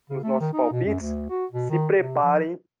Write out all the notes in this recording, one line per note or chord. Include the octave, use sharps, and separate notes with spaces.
C#3
A3
D#3
D#4
B2
F#2
D2
F#4
B2
D#3
C3
F3